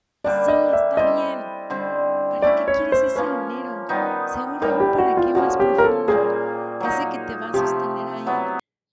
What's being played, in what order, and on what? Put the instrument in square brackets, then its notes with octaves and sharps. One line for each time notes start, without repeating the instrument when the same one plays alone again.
[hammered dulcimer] D3 G3 A#3 D4 [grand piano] D5
[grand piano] D#5
E5
[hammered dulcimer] G3 C4 E4 A4 [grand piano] D#5
[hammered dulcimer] D3 G3 C4
[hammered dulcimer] A3 C#4 E4 [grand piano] D5
[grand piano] C#5
C5
[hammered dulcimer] F3 A#3 C#4 [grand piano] B4
[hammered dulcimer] D#3 G3 B3 D#4
[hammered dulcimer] A2 E3 G3 [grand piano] A#4
[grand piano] G4
F#4
F4
[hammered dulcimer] C#3 F3 A#3 C#4 [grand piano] F#4
[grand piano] G4
A#4
A4
[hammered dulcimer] A#2 G3 A#3 [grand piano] G#4
[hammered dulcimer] F#3 A#3 D#4
[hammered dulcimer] C3 F3 A3 [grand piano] G4
[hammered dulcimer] F#3 B3 E4